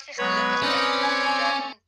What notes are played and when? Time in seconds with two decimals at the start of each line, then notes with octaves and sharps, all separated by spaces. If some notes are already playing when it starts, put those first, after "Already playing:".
0.19 F#3 G#3 B3 B4 C#5
0.63 C4 C#4 D#4 D5
1.03 G#5